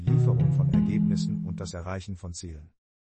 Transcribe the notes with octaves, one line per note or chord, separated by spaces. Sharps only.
B2 D#3
C#3 E3
E3 G#3